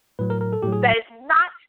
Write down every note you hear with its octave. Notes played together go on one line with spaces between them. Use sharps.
A2 F#3 B4
A#4
A#4
A4
A2 F#3 G4
G#4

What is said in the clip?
that is not